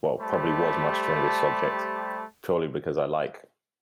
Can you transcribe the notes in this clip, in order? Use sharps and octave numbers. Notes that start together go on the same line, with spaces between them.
G3 A3 G4 C5 A5 B5